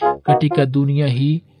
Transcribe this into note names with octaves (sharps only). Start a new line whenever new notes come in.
C#2 F4 G#4
B2 A#3 D#4 F#4
F4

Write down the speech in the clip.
katika dunia hii